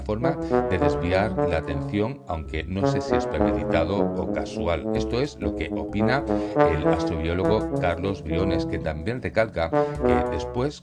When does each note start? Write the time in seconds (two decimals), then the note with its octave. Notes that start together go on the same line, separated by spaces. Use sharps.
0.22 E3
0.51 B2
0.80 D3
1.09 F#3
1.37 D3
1.67 C#3
2.82 C#3
3.10 B2
3.39 G#2
3.68 G#2
3.97 F#2
4.26 G#2
4.54 A2
4.84 A2
5.41 G#2
5.69 G#2
5.99 A2
6.28 G#2
6.56 D3
6.85 E3
7.43 E3
7.71 C#3
8.01 D3
8.30 E3
9.73 D3
10.02 B2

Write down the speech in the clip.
forma de desviar la atención, aunque no sé si es premeditado o casual. Esto es lo que opina el astrobiólogo Carlos Carlos Briones, que también recalca que después,